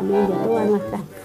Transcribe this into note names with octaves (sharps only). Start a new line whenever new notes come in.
C#4 B4 E5 G5 G#5 A#5
C3 D#3 G3 D4 E4 G4
G2 A#2 C#3 G3 D#4 G5
A2 C#5